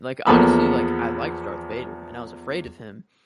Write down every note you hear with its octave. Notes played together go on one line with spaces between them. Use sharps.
E2 F3 A#3 B3 A4 B5